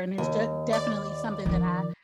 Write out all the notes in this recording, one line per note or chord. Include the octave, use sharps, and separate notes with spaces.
D#2
D5
D#3 F3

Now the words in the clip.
And it's just definitely something that I